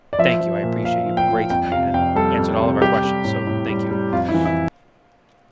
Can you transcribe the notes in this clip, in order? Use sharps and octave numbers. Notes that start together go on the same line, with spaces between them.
D5
F3 E5
F3
A#2
A#2 F5
F3
G5
F3
F2 G5
C3 F5
F2 G5
G3 A4
F2
C3
G3 G4
G3
A2
A2
G3
G3
F2 F4
E4
E3
E4